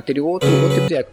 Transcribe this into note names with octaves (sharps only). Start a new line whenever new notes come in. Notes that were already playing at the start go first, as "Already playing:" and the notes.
C#3 F#3 B4
B4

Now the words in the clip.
Teria outro, outro tipo de eco.